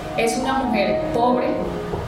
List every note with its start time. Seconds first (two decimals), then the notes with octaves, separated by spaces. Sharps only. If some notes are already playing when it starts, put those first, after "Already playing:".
Already playing: D#3 D#4 D#5 F5 F#5
0.14 D#3 F#5
0.43 A#3 A#5
0.58 G#5
0.62 F#5
0.72 F3
0.82 D#5
0.93 D#5
1.01 D#4 C#5
1.21 C5
1.31 F3
1.59 F3 G#4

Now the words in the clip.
es una mujer pobre,